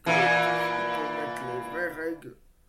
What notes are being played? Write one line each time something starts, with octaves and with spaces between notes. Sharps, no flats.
A#2 E3